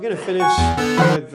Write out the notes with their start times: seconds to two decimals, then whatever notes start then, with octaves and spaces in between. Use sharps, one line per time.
0.40 F#5 G#5 C#6
0.58 E2
0.77 D3 B3 E6
0.97 D3 D#3 F3 C5 F#5 B5